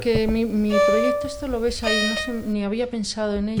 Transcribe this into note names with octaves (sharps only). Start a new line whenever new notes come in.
D5
D#5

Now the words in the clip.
que mi, mi proyecto esto lo ves ahí, no sé, ni había pensado en ello.